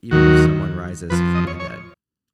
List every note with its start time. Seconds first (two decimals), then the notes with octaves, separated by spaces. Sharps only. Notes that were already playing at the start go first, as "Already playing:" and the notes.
0.11 D#2 D#3 F#3 F#4
1.10 F2 F3 B4
1.35 D#5
1.47 C#5
1.60 C#5